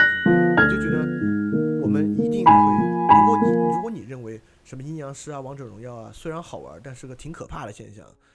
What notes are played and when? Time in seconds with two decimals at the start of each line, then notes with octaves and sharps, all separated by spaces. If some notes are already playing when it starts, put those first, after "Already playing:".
Already playing: F#6 A#6
0.25 D3 F3 B3
0.57 D2 F6 G#6
0.88 D3 F3 B3
1.21 G#2
1.52 D#3 A#3
1.84 G#2
2.14 D#3 A#3
2.46 G#2 G#5 B5
2.78 F3 A#3
3.09 G#2 G#5 B5
3.41 F3 A#3